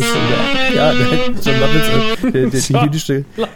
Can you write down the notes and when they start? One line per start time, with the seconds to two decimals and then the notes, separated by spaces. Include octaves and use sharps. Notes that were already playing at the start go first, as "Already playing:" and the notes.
Already playing: A#3
0.15 D#4
0.27 D4
0.41 C#4
0.54 C4
0.69 B3
1.46 A3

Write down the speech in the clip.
ist und der, ja, der John Lovitz, äh, der, der, die, John jüdische,